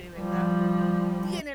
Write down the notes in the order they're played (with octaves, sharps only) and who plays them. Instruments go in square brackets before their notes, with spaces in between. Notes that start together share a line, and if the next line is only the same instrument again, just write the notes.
[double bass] F3 G3